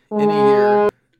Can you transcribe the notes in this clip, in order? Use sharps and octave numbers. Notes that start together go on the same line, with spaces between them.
G#3